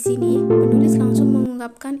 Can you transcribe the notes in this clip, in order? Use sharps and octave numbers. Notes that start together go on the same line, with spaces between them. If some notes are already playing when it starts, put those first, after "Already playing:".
A#2 G4
F4
A3 C#4
G4
A#2 F4 A4
A3 C#4
A#2
A3 C#4